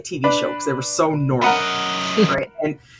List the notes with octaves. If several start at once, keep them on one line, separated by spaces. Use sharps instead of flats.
D4 B4
F#2 A#4 D#5 F#5 B5